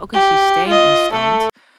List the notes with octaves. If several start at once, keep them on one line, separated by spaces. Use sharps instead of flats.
G4
F4 D#5
A3 A4